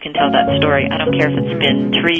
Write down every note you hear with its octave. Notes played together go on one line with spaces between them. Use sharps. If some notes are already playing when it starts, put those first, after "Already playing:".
A2 F#3 A3 C#4 F5
F5
F#2 D3 F#3 A3 C#4 C#5
B2 A3 C#4
C#3 F#3 C#4 B4
B2 G#3 B3
B2 G#3 C#4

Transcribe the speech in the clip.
can tell that story. I don't care if it's been three